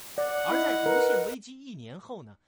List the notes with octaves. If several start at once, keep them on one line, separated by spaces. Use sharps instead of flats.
D5 F#5
E4 D#5 B5
A#4 B4